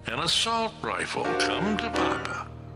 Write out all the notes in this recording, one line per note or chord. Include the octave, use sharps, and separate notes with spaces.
D4 F#4 G4 A#4 C5 F5
C#4 D#4 F#4 G4 B4 D5
G#1 F6